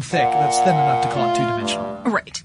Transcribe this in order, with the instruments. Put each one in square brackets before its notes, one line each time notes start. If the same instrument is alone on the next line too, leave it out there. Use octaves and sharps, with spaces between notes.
[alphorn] A#2 [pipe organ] F#5
[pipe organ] A3 [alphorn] F4
[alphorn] G2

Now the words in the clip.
thick. That's thin enough to call it two dimensional. Right.